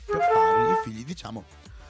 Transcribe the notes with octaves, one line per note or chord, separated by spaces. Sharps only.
G#4
F5
A4